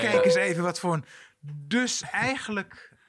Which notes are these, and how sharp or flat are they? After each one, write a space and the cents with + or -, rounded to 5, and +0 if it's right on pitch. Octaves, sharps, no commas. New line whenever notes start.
B4 +35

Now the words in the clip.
kijk eens even wat voor een... Dus eigenlijk,